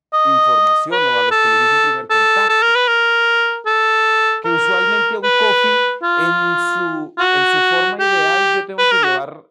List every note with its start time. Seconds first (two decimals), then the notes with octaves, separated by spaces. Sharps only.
0.13 D#5
0.92 B4
1.31 A4
2.10 A4
2.49 A4
2.63 A#4
2.75 B4
2.88 A#4
3.67 A4
4.45 A#4
5.24 B4
6.03 F4
7.17 F4
7.20 F#4
8.00 G4
8.78 B4
8.91 A#4
9.04 F#4